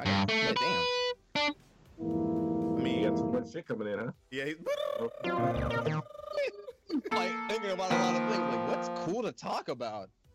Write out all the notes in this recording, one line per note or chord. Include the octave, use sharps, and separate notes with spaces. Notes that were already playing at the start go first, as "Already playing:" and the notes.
G2
A3
B4
D4
F2 G#2 E3 G3 A#3 E4
F#3 C4 F4
A#2 C4
C#2
A#4
D#3
A#3 A4
D#3 F3 A#3 B4 D#6 B6